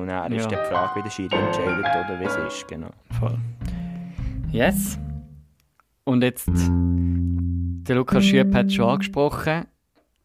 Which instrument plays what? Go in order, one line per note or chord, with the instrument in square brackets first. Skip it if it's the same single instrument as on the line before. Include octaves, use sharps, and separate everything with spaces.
[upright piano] G4 D#5
F#5 C6 F#6
G#1 F3 A4 C5 C#7 F7
F6 D7
F5 G#5 G#6
G#2 C#4 B4 C#5 F6
[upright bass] A#2
C#3 F3
G#1 C3
D#3
E3 G3
D2 A#3
[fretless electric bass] F2
G3